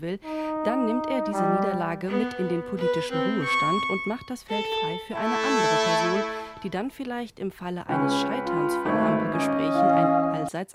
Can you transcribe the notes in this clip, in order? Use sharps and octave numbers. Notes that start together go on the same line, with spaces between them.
D#4
G3
B3
B4
C4
C#6
A4
A3 E4 A4
C#2 C#4 B4
F4
G#1 A3
C#4 D#5
E3 F5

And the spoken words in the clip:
will, dann nimmt er diese Niederlage mit in den politischen Ruhestand und macht das Feld frei für eine andere Person, die dann vielleicht im Falle eines Scheiterns von Ampelgesprächen ein allseits